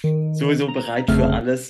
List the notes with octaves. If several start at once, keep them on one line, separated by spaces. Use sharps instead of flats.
D#3
A#5
G1 F2 C#3 A3 F6